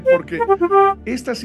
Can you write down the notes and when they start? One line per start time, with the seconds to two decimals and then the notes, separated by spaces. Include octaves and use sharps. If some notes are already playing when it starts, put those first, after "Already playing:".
0.05 C5
0.37 A#4
0.48 G4
0.58 F4
0.69 G4